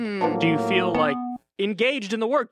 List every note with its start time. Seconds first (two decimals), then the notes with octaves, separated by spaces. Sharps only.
0.21 A2 F3 F#3 A#3 B3 D4
0.94 B3 C#4